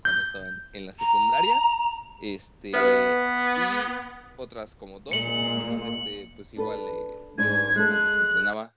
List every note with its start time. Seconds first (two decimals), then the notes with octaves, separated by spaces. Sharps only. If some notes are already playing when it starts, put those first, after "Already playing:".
0.05 G6
0.99 A#5
2.74 B3 B4 E5
5.11 A#2 G#3 C#7 F#7
6.57 D4 A4 B4
7.38 G#2 D4 G#6
7.76 G#3 A4 F#6